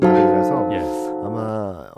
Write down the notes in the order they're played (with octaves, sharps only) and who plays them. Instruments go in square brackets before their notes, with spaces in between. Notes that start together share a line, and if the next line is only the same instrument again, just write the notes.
[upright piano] F#3 [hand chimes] D#4 A4 C5 F5 A5